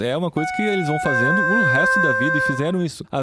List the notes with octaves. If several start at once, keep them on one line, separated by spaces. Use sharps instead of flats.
F#5
C5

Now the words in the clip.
É uma coisa que eles vão fazendo o resto da vida e fizeram isso a